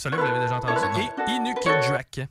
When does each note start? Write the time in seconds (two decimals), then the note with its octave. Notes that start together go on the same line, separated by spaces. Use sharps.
0.12 C#5
0.18 E4 A4 B4
0.68 E4 A4 C#5
0.76 B4
0.83 C#5
1.17 D4 F#4 A4
1.56 B4
1.65 D4 F#4 A4 C#5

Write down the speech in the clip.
Celui-là, vous l'avez déjà entendu? non. Et Inukjuak.